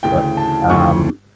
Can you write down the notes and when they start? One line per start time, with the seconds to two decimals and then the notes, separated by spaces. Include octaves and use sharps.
0.03 D2 C#3 E3 G5
0.37 A5
0.70 D2 C#3 E3 C#6